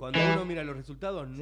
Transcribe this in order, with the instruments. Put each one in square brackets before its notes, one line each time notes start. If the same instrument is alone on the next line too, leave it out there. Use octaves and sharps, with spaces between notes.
[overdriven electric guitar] E3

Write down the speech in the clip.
Cuando uno mira los resultados, Sí.